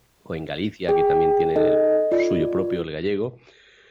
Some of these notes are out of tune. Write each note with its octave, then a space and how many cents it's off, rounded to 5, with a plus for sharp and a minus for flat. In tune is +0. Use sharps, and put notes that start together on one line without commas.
G#4 -25 G5 +0
D#4 +0 A4 +0 D#5 +0
F4 +0 D5 +0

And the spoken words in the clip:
O en Galicia, que también tienen el suyo propio, el gallego,